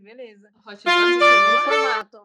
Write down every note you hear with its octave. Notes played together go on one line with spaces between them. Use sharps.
F4
D5
A4